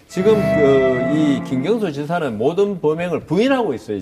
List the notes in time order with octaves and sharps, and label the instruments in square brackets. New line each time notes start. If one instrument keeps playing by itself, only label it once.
[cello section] E2 C3 D#3 G3 E5
C#3 F3 A#3